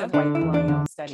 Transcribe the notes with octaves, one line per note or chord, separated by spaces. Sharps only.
D3 D4
E4
E2
D4
D3